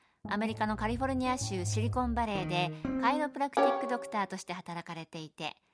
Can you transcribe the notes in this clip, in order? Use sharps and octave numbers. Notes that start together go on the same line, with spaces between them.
G#3
A2
A#1
F1
C#4
A2
G#2
C#2
D#3
C4
C#4 G4 C#5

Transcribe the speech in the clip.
アメリカのカリフォルニア州シリコンバレーでカイロプラクティックドクターとして働かれていて